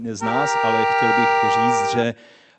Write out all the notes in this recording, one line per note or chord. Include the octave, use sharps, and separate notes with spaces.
G4 A#4